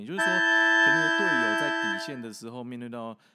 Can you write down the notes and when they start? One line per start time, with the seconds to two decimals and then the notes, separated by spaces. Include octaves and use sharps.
0.18 E4 A5 G6